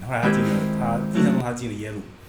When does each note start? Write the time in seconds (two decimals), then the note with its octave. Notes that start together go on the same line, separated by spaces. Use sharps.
0.22 D#3 G#3 C4 E4 G4
1.14 F#3 A3 D4 F#4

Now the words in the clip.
后来他进了，他印象中他进了耶鲁。